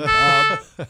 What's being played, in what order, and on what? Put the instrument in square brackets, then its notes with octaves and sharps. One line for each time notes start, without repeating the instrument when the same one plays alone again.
[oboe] A4